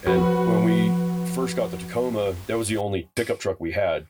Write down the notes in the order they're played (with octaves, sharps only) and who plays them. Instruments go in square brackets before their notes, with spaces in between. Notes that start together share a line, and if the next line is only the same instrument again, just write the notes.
[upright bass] F3 [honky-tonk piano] F#4 B4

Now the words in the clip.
And when we first got the Tacoma, that was the only pickup truck we had.